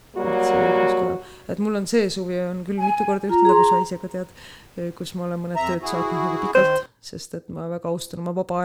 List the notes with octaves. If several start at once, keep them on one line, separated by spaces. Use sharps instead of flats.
F#3 G3 A#3 F#4
G#5
F4 A#5
G#4 C6
F2 E5 A#5
E4 F#4 G#4
D#3 C5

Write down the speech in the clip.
et see julgus ka, et mul on see suvi on küll mitu korda juhtunud, nagu sa ise ka tead, kus ma olen mõned tööd saatnud nagu pikalt, sest et ma väga austan oma vaba